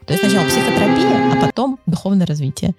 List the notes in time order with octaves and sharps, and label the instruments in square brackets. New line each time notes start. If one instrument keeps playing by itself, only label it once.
[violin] G4
[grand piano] C3
C#3
F3
E3
[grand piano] C3 [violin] G#4
[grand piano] A#2
C3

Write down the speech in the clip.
То есть сначала психотерапия, а потом духовное развитие.